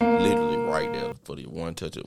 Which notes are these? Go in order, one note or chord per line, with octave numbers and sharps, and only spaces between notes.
A#3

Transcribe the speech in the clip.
Literally right there for the one touch it.